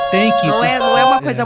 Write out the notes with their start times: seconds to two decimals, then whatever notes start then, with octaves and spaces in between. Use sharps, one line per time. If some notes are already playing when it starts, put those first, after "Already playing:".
Already playing: C#5 F5
0.48 D#5
0.56 E5
0.64 F5
0.72 F#5
0.80 C5 G5